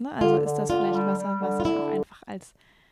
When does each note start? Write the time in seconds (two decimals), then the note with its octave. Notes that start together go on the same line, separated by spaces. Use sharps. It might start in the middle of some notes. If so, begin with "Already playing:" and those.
0.21 D3 F4
0.45 D3
0.69 D3 F4
0.93 G3
1.17 G3
1.41 D3
1.60 F4
1.65 D3 E4